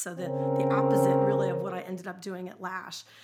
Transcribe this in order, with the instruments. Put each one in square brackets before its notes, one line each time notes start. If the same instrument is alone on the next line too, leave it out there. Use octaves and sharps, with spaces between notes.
[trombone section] C#3 C4 C#4 A#4